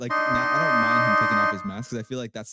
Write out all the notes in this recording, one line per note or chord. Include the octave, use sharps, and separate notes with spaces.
D4 D#4 D#5 C6